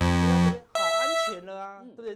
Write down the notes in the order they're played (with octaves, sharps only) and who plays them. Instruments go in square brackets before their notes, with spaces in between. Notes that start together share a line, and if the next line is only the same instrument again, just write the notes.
[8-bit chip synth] F2
E5